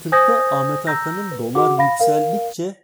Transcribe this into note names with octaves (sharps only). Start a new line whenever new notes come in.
C5 G#5 D#6 G6 G#6 A#6
A#5 E6 G6 A#6
B4
F#4 G#4 F#5 D6
F5 B5 A#6
A#4 F5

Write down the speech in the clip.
Türk'te Ahmet Hakan'ın dolar yükseldikçe